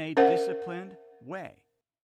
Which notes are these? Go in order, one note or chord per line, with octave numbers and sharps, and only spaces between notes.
C#4 A#4 C5 E5 F#5